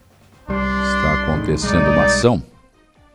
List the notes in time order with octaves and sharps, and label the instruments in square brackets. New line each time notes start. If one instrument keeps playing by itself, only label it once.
[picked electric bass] C2 G3 [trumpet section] D4 C6
[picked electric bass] E2 A2 D#3
[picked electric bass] B1 G3 G#3 [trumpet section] D#4 D5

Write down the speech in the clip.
está acontecendo uma ação